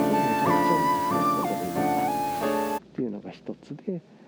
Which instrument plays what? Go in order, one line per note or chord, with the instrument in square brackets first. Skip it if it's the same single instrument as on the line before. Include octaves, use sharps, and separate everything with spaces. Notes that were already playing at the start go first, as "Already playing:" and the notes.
Already playing: [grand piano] C#3 F3 A3 D4
[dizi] A5
[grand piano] C#3 F3 A3 D4 [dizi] B5 D6
[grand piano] C#3 F3 A3 D4 [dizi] D6
[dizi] F5
[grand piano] C#3 F3 A3 D4 [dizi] F#5
[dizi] G#5
[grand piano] A3 D4 G#4 C#5 [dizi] A5